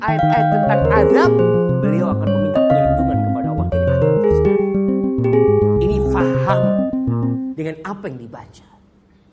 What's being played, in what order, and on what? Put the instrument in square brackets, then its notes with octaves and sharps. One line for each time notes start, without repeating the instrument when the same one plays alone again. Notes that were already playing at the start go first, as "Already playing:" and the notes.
[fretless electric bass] D#3 [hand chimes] G5
[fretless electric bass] D#3 [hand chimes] F5
[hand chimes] G5
[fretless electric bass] D#3 [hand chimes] F5
[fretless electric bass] G#3 [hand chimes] D#5
[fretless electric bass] C#3 [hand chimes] C#5
[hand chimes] C5
[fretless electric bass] D#2 [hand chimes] A#4
[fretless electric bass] C4 [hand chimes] G#4
[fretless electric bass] C4 [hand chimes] G4
[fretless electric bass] A#2 [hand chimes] G#4
[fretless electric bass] F3 [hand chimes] C5
[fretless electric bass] F3
C3
G3
C4
G#2
[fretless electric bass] G3 [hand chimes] C#5
[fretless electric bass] G2
[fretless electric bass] C4 [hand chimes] D#5
[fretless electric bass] C#3 [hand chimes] F5
[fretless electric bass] C#2
C4
G#2
C4
D#3
F2
[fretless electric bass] F2 [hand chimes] C#5
[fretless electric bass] C3 [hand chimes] C5
[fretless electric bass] D#3 [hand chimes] A#4
[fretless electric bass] G#3
[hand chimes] G#4
[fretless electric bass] D#2
[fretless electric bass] G3 [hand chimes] G4
[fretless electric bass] G3
G3
C4
C4
A#2
[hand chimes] G4
[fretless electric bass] C4 [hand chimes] G#4
[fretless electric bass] G#2
G#2
C2
C2
C3
[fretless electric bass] C4 [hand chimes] C5
[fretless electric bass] C3 [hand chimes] C5
[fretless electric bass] C3 [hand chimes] D#5
[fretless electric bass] G3
C4
C4
A#2
C4